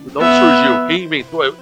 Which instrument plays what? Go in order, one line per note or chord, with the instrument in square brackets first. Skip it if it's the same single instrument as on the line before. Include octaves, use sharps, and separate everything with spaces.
[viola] B3 E5